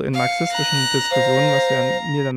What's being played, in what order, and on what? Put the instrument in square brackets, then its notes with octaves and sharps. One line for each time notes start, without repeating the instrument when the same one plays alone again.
[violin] F5 C#7
[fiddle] A#5 [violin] F#6
[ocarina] C5 [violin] F5